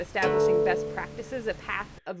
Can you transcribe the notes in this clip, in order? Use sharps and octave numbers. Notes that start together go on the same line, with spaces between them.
D3 A3 A#4 B4